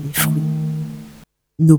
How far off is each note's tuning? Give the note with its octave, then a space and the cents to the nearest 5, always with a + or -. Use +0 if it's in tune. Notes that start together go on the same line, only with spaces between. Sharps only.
D#3 +0 A3 +0